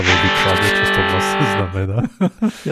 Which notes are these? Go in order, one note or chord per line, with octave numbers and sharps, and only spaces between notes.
G3 A4